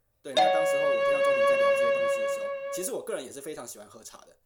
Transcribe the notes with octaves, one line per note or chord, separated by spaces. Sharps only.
C#5 D#5 F#5